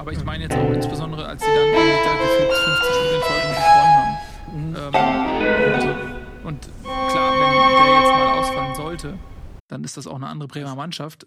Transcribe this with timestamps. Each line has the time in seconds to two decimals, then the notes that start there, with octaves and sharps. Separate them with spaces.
0.11 D#1 A#1
0.50 B2 D3 C4
1.42 A4
1.73 E4
2.20 C5
2.51 F6
2.83 B4
3.23 E5
3.58 G#5
4.94 C4 G4 F5 F#5 A5
5.25 F2 A3 D#4
5.41 G#3 B4
5.60 D2 C#3
5.74 B3 F#4 F#5
6.88 C4 C#6